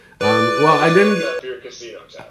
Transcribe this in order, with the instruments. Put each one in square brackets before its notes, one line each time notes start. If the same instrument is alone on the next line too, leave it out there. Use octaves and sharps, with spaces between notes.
[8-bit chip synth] B4 [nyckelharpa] D5
[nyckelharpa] D5
C#5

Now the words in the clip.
Um, well, I didn't. Up your casino town.